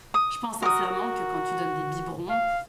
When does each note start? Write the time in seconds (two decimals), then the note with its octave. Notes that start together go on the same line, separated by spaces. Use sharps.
0.14 D#6
0.62 F#4 A#4 D#6
2.29 F5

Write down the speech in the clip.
je pense sincèrement que quand tu donnes des biberons,